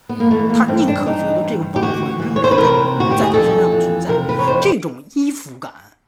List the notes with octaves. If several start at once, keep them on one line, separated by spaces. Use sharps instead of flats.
B3
A#3
E3 A3
A#3
G2 C4
D4
E3 D#4
G2
G4
D2 F#4
E3
C#5
C5
B4
C3 A#4
D2 F#4
G4
G#4
F2 A4
E3
C3 A#4
B4
C#5
F2 C5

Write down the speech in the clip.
嗯，他宁可觉得这个亡魂仍然在。在他身上存在这种依附感，